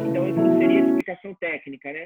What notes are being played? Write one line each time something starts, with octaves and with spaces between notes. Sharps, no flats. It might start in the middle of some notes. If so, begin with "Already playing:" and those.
Already playing: C#3 E3 A3 B4
B2 F#3 A3 E4
C#4